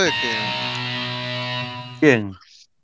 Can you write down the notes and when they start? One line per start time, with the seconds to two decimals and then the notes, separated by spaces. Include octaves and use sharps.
0.07 B2 A#5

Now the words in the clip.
de que ¿Quién?